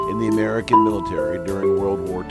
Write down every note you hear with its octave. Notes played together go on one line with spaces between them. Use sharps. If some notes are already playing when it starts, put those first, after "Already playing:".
Already playing: G4 C6
E4
E4 B5
C5
G4